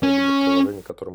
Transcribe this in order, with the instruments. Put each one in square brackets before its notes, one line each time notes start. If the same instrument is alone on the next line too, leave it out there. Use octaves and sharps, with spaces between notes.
[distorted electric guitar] C#4